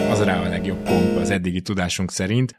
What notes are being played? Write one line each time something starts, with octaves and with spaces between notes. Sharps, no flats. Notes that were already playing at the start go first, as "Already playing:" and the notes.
Already playing: G#2 D#3 F#3 A3 D4
G#2 F3 A#3